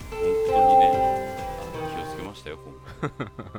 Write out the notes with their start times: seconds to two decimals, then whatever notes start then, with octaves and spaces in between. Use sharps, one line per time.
0.12 A4
0.48 C4
0.94 G3
1.37 E3
1.74 D#3